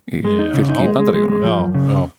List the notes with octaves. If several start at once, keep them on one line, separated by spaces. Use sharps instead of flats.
G#3
D#4
C#3
D#4
G#3
G#3
G#3
G#3
F3
F#2
C#3